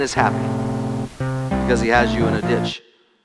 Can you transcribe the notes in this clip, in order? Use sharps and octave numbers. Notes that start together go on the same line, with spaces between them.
A2 C3
C3
C2 C3 G3
B1 A3
F#2 C#3 E3 F3
A#2 F3